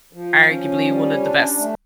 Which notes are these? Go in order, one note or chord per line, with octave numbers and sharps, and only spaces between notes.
F3
C#4
G3
D4
A3